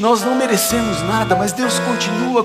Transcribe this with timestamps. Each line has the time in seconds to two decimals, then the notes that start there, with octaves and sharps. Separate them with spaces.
0.21 A#4 D5 E5 G5
0.70 C#2 A#2 C#6 D6 F6
1.31 C5 F#5
1.63 F3 A#4 B4 C#5 E5 G#6 D#7
2.06 F4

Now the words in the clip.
nós não merecemos nada, mas Deus continua